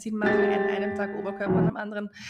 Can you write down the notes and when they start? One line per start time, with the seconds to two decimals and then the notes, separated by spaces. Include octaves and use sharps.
0.23 G#3 G4 A6
1.46 B1 E2